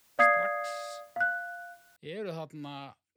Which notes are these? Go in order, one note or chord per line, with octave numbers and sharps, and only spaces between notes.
D5 F5 D#6 G#6 C7
F5 F#6